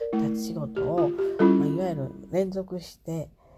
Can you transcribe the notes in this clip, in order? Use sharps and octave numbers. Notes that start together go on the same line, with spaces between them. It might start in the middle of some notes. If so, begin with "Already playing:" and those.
Already playing: A#4 D5
A3 E4
G4
F4
G4
G3 C#4 E4 F4 A4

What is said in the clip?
立ち仕事を、まあ、いわゆる連続して